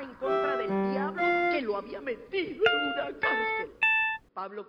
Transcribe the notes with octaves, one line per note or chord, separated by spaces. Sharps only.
G4 E5
G3
F4 F5
F5
A4
A5